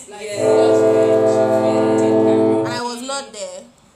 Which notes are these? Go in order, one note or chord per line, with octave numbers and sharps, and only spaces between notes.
A2 C3